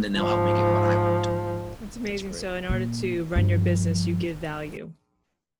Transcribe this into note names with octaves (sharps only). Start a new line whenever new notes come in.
G#2 F3
A#2
G2 F3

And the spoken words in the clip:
Then they'll help me get what I want. That's amazing. great. so, in order to run your business, you give value.